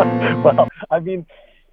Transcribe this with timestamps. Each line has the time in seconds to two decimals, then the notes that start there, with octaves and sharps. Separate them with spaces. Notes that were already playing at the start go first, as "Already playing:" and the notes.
Already playing: A#2 F3 A3 B3
0.11 B3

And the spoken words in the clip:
well, I mean,